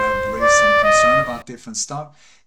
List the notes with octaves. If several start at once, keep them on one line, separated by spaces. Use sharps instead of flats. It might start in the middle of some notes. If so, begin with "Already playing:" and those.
Already playing: C5
D5
D#5